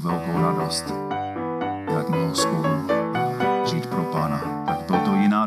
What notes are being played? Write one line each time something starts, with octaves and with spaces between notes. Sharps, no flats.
E2
D3 G3
E2
D3 G3
G2 F#5
E3 B3
G2 F#5
E3 B3 A4
F#2 B4
E3 A3 C#5
F#2 C#5
E3 A3 D5
B2 F#5
G3 B3 F#5
B2
G3 B3
E2
D3 A3
E2 G5
D3 A3 G5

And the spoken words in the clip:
velkou radost, jak mohou spolu uh, žít pro pána. Tak byla to jiná